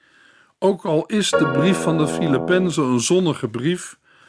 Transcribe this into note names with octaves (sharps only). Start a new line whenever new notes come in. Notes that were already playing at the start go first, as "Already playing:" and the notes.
E2 A#4 C#5 F6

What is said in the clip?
Ook al is de brief van de Filippenzen een zonnige brief,